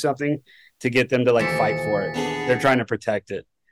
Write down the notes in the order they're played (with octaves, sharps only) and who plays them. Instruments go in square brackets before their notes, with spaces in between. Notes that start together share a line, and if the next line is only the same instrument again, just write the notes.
[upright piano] D#1 E7 [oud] E3 C5 [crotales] A6 B6 C#7
[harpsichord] B3 D4 G#4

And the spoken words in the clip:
something, to get them to like fight for it. They're trying to protect it